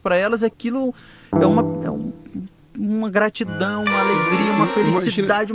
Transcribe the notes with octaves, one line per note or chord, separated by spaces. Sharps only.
G2 E3
G#2 F#6
F4 A#4 B4 D5
C#4 D4 A4
C4 A#4 G5